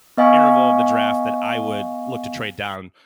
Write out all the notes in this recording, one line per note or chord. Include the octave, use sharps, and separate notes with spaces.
B3 D#5 F5 G#5 C#6